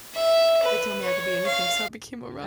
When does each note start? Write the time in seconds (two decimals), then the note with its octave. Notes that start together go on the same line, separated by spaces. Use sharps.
0.15 E5
0.62 B4
1.02 C#5
1.46 F5